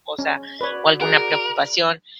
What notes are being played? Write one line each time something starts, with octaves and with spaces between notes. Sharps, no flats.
C#4
F#4 B4 C#5 D5
G#4 A#4 F#5